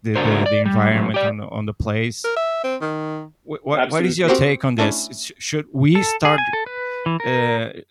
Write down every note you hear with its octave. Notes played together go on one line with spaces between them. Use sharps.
C#3 A3 D4 F#4 A#4 C5
D5
G3
G#2 F#3
G4 D5
A#4
E5
C4
D#3
C4 F#4 G4 A#4 C5
A3 C#4 D4 E4
A4
G#4
G#5
A4
B4
E3
A#4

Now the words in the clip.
the the, the environment on the, on the place. What, what is your take on this? Should we start uh,